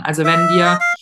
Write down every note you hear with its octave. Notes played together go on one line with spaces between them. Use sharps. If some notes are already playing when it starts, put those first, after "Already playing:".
E5
D#5
F5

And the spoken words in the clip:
Also wenn dir